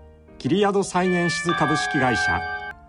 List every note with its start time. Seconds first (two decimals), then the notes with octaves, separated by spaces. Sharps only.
1.05 D5 D7
1.49 G#3 F#5 G5 D6 G#6
2.19 G6